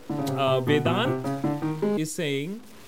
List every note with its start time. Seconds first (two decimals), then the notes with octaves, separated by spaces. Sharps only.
0.10 D3
0.18 C#3
0.28 C3
0.47 C3
0.67 B2
0.85 B2
1.05 C3
1.24 C#3
1.44 D3
1.62 D#3
1.82 G#3